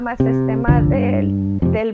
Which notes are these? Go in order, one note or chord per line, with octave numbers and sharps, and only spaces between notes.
C3
G1 C2 D3 F3
G2
F2 C3